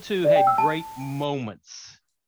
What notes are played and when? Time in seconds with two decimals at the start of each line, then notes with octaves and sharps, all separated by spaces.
0.25 D5
0.36 G5
0.47 E6
0.58 A5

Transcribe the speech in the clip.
two had great moments.